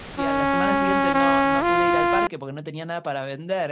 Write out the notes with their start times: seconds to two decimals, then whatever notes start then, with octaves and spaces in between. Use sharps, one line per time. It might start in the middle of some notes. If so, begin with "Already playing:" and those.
0.19 C#4
1.14 C#4
1.63 F4